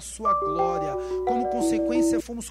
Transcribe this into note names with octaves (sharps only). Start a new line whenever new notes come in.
D5 D6
G4
G4 G5
D5
F#4
F#4
B4 F#5
D5
E4
D5
E4